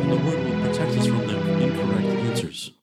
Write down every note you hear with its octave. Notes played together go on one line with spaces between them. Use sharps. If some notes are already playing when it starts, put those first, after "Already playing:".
Already playing: F#2 C#3 E3 B4
E2 B2 G#3 B4
G2 E3 G3
B2 G3 A#4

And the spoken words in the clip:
And the word will protect us from the incorrect answers.